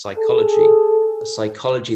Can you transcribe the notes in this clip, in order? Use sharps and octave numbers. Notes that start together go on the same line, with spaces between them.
G#4 A4